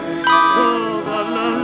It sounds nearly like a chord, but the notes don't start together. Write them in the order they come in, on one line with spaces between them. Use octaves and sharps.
G6 B5 D#6 D6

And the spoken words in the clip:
toda la